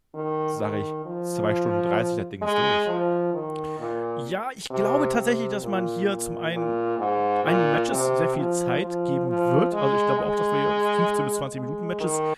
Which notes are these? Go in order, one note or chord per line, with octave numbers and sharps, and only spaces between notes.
D#3
D#3
F3
G#3
F3
D#3
A#2
C3
C3
A#2
A#2
A#2
G#2
A#2
C3
F3
F3
F3
G#3
G#3
G#3
D#3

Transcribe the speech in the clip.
sage ich zwei Stunden dreißig, das Ding ist durch. Ja, ich glaube tatsächlich, dass man hier zum einen einigen Matches sehr viel Zeit geben wird. Also ich glaube auch, dass wir hier 15 bis 20 Minuten Matches